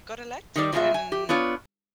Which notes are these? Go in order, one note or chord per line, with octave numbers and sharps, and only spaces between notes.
D#3 G3 D5
B2 F3 F#3 G#3 F4 E5
G#5
G4
B3 D4 F4 C#5